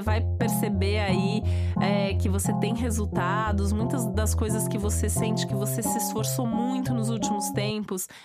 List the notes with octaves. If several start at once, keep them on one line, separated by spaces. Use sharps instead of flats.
F2
C3 F3 G#3
F2
C3 F3 G#3
F2
C3 F3 G#3
F2
C3 F3 G#3
E2
C3 F3
E2
C3 F3
E2
C3 F3
E2
C3 F3
C3
G3 C#4
C3
G3 C#4
C3
G3 C#4
C3